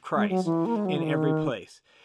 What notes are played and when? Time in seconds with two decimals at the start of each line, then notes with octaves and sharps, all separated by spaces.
0.15 G#3
0.30 F#3
0.45 E3
0.66 A#3
0.76 G#3
0.85 F#3
0.96 E3
1.04 D#3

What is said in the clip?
Christ in every place.